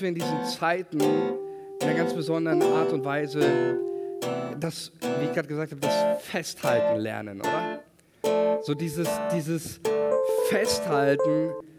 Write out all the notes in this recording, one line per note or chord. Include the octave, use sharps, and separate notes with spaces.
A2 F3 B3
A2 F3 B3 G4
A2 F3 B3
F4
D2 C3 E3 B3 E4 G4
D2 C3 E3 B3 E4 F4
D2 C3 E3 B3 E4
D2 C3 E3 B3 E4
F3 A3 D4
F3 A3 D4
F3 A3 D4
F3 A3 D4 A4
G2 D3 A3
G2 D3 A3 A4
C5
A4
B4
G2 D3 A3 B4
A4
C5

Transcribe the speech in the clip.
wir in diesen Zeiten in einer ganz besonderen Art und Weise das, wie ich gerade gesagt habe, das Festhalten lernen, oder? So dieses, dieses Festhalten